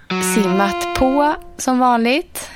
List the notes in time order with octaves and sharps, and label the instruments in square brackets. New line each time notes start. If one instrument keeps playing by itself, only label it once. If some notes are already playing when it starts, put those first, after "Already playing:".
[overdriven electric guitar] F#3
[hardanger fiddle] F4